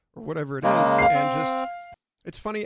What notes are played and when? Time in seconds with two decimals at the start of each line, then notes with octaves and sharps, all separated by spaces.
0.63 C#3 G#3 A#3
0.99 F5 C7
1.14 C4